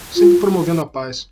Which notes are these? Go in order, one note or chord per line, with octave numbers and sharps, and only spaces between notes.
F4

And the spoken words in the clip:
Sempre promovendo a paz.